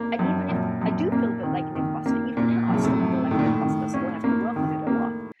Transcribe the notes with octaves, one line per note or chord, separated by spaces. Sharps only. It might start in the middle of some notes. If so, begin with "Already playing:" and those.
Already playing: A#3
F#2
F#2 A#2
F#2
A#3
D#3
D#3
A#3
A#2 A#3
F#2
C#3
A2 C3
F#2
A2 D#3
A#2
A2
D#3
C#4
A#3
D#3
A#3